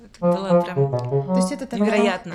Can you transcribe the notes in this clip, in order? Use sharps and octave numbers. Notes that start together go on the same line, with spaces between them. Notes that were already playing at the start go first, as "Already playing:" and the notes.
F3
F3
C#3
B2
C#3
F#3
G#3
A#3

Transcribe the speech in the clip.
Это было прям то есть это такая, Невероятно.